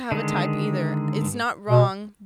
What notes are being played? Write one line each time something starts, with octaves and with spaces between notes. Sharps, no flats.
D3 D#3 G#3
B2